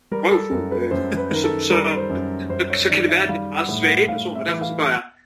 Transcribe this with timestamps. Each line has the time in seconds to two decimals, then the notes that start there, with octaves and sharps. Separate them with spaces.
0.11 G3 A#4
0.31 A4
0.51 F#2 A#4
0.71 B4
0.91 F#2 C5
1.17 B4
1.31 D#3 A#4
1.44 A4
1.70 G3 A#4
1.97 C5
2.09 F#2
2.50 F#2 C5
2.70 C#5
2.89 D#3 D5
3.09 E5
3.29 G3 F5
3.56 F#5
3.69 A2
3.82 F#5
4.08 A2 F5
4.35 E5
4.48 E3
4.61 F5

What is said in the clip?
røvfuld, øh, så, så, så kan det være, at det er meget svage person, og derfor så bør jeg